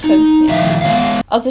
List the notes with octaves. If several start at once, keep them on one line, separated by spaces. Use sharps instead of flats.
D#4
A2 D#3 F3 E5 F5
G#3 B3 C#5 F5